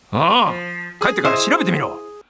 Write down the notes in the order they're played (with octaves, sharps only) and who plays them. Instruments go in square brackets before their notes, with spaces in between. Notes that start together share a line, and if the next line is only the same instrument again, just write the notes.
[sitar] F3
G#4
[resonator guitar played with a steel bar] E4 C5 D#5